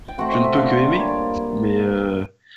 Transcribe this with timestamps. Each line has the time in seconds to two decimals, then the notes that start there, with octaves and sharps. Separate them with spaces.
0.08 G5
0.18 A3 C4 F#4 F#5
0.32 D#5
0.44 E5
0.56 D3 F4 F5
0.94 G3 A#3
1.00 C#5
1.08 D5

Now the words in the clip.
Je ne peux que aimer. Mais euh,